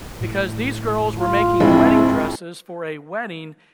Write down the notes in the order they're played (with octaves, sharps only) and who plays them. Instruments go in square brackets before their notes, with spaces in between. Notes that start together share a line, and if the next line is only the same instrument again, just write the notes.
[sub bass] A2
[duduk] F4
[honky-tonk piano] D2 F3 G#3 [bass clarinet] C4 [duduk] E4